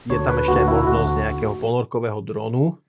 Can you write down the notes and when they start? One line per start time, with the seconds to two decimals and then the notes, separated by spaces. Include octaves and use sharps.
0.10 D2 C#5
0.29 B4
0.48 D2 F#4
0.60 F#4
0.68 E4
0.87 D2 F#4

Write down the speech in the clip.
je tam ešte aj možnosť nejakého ponorkového dronu.